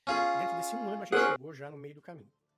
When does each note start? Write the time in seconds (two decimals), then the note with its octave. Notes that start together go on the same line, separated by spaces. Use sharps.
0.07 C#4 F4 G#4
1.12 C#4 G#4 A#4 C5 F#5